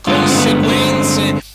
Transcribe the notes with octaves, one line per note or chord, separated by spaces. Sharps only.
G2 D3 G#3 B3 F4
C4
B3
B3
C4